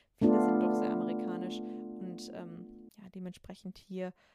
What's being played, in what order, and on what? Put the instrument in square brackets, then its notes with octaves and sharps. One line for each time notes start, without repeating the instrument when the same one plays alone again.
[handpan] A3 B3 D4 F4